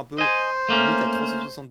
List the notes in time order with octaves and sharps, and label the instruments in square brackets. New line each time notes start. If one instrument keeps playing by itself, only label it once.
[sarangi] C5 [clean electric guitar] D#5 G#5
[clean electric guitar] A3 A#3 C#4